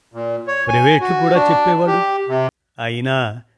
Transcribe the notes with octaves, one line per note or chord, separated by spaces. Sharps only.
A#2
C#5
G#5
F#4
D4
G4
C3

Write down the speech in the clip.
ప్రైవేట్లు కూడా చెప్పేవాడు. అయినా